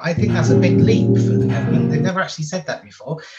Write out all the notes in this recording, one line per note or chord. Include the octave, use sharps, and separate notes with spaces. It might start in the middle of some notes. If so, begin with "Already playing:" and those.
A#2
G3 C#4 G4
A#2
G3 C#4 G4
C3
F3 A#3